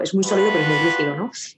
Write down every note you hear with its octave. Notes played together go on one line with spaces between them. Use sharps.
G2 F4 F#4 B4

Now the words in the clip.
es muy sólido, pero es muy rígido, ¿no?